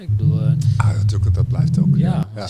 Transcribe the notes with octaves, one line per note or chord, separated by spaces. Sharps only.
G#2
C#3
D#3
B2
G#2
G#2
G#2
F#2
B2
D#3
F#3
C#3
D#3